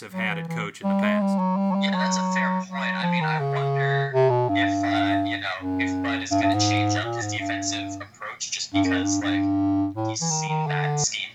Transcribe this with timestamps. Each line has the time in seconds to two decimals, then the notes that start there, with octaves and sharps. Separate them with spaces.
0.12 F#3
0.29 E3
0.48 E3
0.84 G3
1.03 G#3
1.21 G3
1.38 F#3
1.57 G3
1.71 F#3
1.75 G3
1.94 F#3
2.66 F#3
3.03 F3
3.21 D#3
3.40 C#3
4.12 C3
4.30 B2
4.49 G2
5.58 F#2
6.31 G2
6.43 G2
6.54 G#2
7.04 A#2
7.22 G#2
7.39 G2
8.74 G2
8.85 F#2
9.03 G2
9.22 G2
9.95 A2
10.21 E3
10.31 D#3
10.48 D#3
10.67 D3